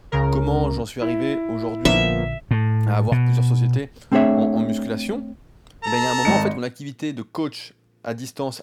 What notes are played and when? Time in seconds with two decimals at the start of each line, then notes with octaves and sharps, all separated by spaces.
0.12 C#2 C#3 A#4
1.02 E4
1.85 A#1 D3 F3 A#3 B3 E5
2.51 A2
3.12 B2
4.12 A3 C4 D4 G#4 C#5 E5
5.84 A4 A5 A#5
6.25 G#1 D#5 C#7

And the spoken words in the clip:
comment j'en suis arrivé aujourd'hui à avoir plusieurs sociétés en, musculation. Eh bien il y a un moment, en fait, mon activité de coach à distance